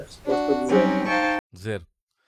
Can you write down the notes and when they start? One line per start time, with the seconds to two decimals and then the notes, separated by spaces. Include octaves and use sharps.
0.25 D4 F#4
0.68 F#3 G3 C4 C#4 D#4 G4
1.07 D#4 C5 F5 G5 A5 C#6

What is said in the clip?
a resposta de zero. Zero.